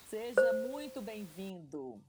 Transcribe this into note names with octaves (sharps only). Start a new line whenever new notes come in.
C5